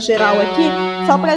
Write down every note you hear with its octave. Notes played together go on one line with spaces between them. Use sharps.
F#3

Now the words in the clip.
geral aqui, só para a